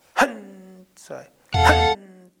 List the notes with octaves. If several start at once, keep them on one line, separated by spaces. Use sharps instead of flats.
E2 A4 F5 F#5